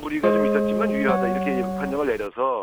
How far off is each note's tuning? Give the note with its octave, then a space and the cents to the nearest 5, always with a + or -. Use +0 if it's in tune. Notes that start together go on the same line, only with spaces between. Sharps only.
G#3 +10 C5 +35 D#6 +35
G3 -45 C#5 +0 F#5 -10